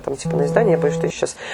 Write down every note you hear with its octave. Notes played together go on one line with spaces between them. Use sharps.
E3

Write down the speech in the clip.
там, типа, на издание, я боюсь, что я сейчас